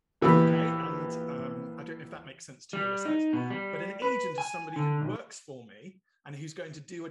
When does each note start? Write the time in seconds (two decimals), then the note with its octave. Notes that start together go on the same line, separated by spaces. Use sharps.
0.21 A#1 E3 B3 G4 B5
2.73 G3
3.05 D#4
3.33 B2
3.50 G3
4.02 B4
4.38 G#5
4.76 D3
5.02 B1